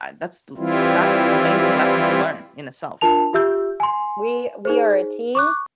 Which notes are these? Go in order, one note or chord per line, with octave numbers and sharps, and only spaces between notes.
E3 G3 C4 E4 F4
D4 F4 A#4 A5 F7
F4 G4 E5 E6 G6
G#5 C6
D#4 G#4 C5
C#6 D6 F#6